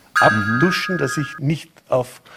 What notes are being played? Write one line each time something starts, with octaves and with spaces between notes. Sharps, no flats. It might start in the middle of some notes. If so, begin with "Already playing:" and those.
D#6 F6 G6 G#6